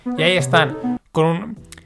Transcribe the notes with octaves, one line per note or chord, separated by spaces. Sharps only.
B3
C#5
C3
A4
D#4
B3